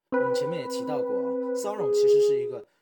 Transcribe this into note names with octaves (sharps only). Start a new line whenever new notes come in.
C4 B4
G#4